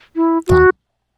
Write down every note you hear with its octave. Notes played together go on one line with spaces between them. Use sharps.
E4
F#4